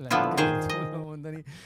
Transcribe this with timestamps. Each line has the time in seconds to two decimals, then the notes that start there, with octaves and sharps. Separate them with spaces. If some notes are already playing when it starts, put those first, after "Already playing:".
0.11 D3 F3 B3 E4 F4
0.37 D#3 G#4 C5
0.69 D#5